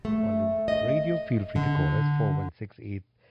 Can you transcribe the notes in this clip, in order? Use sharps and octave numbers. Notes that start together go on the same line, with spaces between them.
A3
D#5
D3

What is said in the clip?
on the radio. Feel free to call us 416